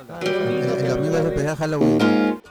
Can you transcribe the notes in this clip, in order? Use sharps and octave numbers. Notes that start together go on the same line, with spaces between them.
F#3 G3
D#2
G#2 A#3 C#4 F4